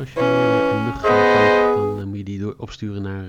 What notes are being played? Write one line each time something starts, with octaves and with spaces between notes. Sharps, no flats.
E3 C#4
B3 G#4 C5 D#5